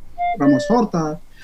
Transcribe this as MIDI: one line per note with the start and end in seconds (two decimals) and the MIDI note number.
0.17 0.32 77
0.41 0.74 74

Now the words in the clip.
Ramos Horta,